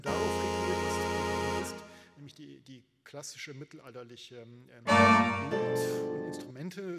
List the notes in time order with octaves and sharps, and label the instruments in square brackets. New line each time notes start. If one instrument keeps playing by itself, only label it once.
[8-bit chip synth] F2 G#3 A#4
[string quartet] G2 A#2 A#3 [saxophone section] A3 D5
[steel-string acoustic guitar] G2 B2 F3 G#3 A4 D5